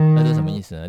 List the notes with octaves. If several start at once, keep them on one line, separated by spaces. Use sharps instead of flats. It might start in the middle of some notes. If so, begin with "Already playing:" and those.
Already playing: D#3